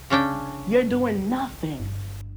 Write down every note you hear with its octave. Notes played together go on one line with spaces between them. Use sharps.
C#3 C#4 D4 G5